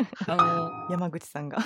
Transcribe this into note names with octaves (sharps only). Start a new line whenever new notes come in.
D#6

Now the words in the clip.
あの、山口さんが。